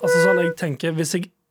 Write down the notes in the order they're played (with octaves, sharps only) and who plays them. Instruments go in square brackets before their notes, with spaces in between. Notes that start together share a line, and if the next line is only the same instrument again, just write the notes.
[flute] B4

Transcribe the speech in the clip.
altså sånn, Jeg tenker, hvis jeg